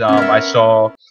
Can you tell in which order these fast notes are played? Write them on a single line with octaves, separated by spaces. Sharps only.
C#4 B3 A#4 E5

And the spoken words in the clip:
Um, I saw